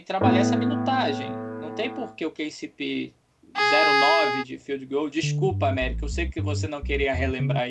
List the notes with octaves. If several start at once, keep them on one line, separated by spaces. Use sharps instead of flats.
A2 B3
G#4
D3
G2
A1
C2
G2
B1
E2
C#3